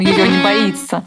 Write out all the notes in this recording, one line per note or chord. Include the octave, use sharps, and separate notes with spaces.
E4
A4
E4
A#3
C#4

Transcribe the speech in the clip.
ее не боится.